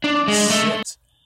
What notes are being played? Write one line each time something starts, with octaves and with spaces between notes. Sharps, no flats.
D4
G#3
A3